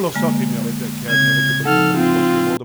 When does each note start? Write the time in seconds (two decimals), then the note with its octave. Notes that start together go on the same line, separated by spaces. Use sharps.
0.15 D3 G#3 A#3
1.10 C#3 C4 G#6
1.65 F3 D#4 A4 F#5 F6
1.97 C4 F4